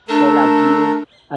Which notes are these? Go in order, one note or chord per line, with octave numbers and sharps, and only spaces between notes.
A3 D4 A4 A#4